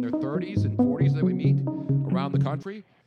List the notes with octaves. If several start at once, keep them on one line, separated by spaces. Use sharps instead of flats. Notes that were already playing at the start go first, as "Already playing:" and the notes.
Already playing: B3
D#4
F#3
G#2
B3
C#3
F#3
C#3
D#4
C#3
F#3
C#3